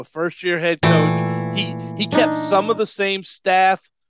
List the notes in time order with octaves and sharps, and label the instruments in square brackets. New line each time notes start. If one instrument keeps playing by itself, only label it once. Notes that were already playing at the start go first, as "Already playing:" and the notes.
[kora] A#2 A3 G5 [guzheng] E3
[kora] D4 D#4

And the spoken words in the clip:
A first year head coach, he he kept some of the same staff